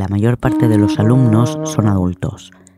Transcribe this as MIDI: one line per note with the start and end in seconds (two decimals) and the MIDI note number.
0.44 0.94 63
0.97 2.02 51